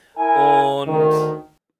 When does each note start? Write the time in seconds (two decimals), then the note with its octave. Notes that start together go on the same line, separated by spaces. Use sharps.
0.17 E4 A#4 G#5
0.86 D2 D#3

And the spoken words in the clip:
Und